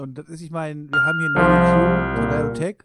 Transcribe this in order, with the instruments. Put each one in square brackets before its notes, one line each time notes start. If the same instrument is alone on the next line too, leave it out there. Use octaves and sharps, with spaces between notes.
[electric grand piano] F6
[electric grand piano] C2 [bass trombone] F3
[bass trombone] A#2